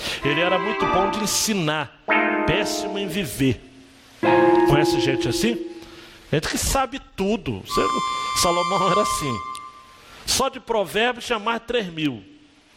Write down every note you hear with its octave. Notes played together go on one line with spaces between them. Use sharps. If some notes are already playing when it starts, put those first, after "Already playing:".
E4 G4 C6
A#2 D4 D6 D#6
G#3 A3 D#4 F4 A4 A#4
E4 F4 C5 D#5 G#5 A#5
C6 D6